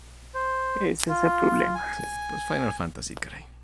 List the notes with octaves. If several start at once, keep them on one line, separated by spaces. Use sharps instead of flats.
C5
F4
G#5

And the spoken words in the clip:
Ese es el problema. Sí, pues Final Fantasy, caray.